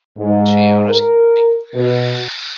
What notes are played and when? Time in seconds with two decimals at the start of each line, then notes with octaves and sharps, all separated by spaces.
0.17 G#2
0.89 A#4
1.74 B2